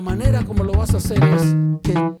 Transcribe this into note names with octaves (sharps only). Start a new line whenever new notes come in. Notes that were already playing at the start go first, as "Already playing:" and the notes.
A2
A2
G2
F#2
E2
F#2
F#2
C3
D#3
E3
D#3
D#3
E3